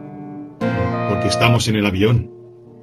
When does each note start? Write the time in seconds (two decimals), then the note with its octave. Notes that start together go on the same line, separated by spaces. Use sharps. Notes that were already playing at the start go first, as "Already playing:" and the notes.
Already playing: D3 G3
0.61 A#2 F3 C4 C5
0.94 D#5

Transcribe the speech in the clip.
Porque estamos en el avión.